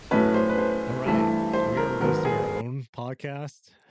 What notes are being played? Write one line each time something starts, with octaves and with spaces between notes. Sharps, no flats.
A2 F#3 A3 C#4 B4
C5
B4
C5
G2 E3 A3
C5
A#4
G#2 D#3 F#3 B3 A#4
G#4